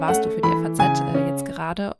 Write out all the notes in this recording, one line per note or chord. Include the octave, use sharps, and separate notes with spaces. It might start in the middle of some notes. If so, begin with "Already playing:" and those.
Already playing: C#4
A3 F#5
E3 B5
C#3 G#5
C#4